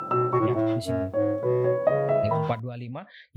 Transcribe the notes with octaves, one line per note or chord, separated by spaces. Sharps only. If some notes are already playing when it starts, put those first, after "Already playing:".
Already playing: E6
B2 E6
B2 C#6
A2
B2
A2 E5
F#2
G#2 C#5
B2 B4
C#5
C#3 D#5
E5
D#3 B5